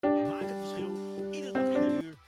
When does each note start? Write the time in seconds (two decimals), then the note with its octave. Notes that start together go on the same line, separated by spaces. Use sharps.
0.03 D4 G4
0.41 G3
0.79 G3
1.17 G3
1.55 C4 C5
1.75 D4